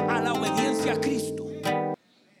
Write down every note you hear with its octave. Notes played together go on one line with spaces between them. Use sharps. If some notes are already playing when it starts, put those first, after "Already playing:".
Already playing: G2 D#3 G3 A3 B3
C4
D#4
A3 C4
G2 D#3
D#3 G3 B3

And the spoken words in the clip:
a la obediencia a Cristo.